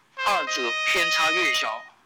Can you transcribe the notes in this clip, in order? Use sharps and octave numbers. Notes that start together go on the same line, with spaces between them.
C5
D#5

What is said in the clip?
二者偏差越小。